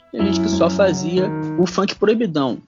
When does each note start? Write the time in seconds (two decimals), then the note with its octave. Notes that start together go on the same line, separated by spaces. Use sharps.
0.19 F#2 E4
0.53 F#2
0.84 F#3
1.17 D#3